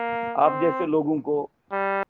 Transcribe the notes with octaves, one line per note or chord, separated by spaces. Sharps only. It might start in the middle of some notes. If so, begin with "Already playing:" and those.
Already playing: A#3
C4
G3